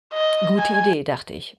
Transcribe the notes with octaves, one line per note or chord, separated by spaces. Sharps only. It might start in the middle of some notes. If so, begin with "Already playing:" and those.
D#5
G#5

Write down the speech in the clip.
Gute Idee, dachte ich.